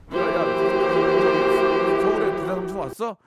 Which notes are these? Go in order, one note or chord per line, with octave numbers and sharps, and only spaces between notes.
E3 F#3 A#3 G4 C5